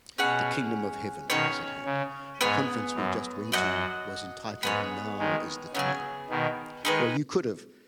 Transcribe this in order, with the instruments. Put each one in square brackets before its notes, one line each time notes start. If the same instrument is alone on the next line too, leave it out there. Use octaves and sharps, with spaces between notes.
[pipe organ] B2 [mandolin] C#4 G#4 C#5 F#5
[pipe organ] B2 D#3 [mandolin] C#4 G#4 C#5
[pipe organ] C#3
[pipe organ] G#2 [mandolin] B3 G#4 C#5 G#5
[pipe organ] F#2
[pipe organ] F#2 [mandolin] F#4 D#5 F#5
[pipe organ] G#2 [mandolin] B3 G#4 C#5
[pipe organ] D#3 G#3
[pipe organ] C#3 F#3 [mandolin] B3 D#4
[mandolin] G#4
[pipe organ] B2 D#3
[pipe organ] D#3 G#3 [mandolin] D#4 G#4 B4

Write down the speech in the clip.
The kingdom of heaven is at hand. The conference we just went to was entitled Now is the Time. Well, you could have